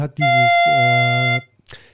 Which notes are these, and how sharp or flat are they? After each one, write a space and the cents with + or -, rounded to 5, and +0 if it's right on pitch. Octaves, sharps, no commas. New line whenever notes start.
F5 -15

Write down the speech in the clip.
hat dieses, äh,